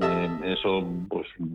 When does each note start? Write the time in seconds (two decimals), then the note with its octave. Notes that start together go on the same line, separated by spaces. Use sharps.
0.01 G4 D#5 E5 A5